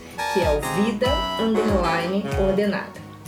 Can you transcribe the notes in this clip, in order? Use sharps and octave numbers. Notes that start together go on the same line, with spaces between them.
A#4 D5 G#5 A5
G#3 C4 F4 G4 G#4 A#5
F#2 E5 B5
G#2 F#3
E3 A3 C4 G4
C#3